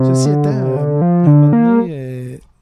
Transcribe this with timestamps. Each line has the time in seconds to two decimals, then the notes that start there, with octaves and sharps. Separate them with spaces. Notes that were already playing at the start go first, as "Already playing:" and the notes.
Already playing: C3
0.26 D3
0.51 C3
0.76 D3
1.02 F3
1.27 D3
1.53 A#3